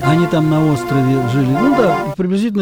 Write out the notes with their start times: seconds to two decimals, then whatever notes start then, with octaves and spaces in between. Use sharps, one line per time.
0.02 B2 F4 F5
0.19 A3
0.36 B2
0.53 A3
0.70 B2
0.87 A3
1.04 D3
1.21 G3
1.38 D3
1.55 G3 F4 F5
1.71 D3 F4 F5
1.88 G3 F4 F5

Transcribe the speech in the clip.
Они там на острове жили. Ну да, приблизительно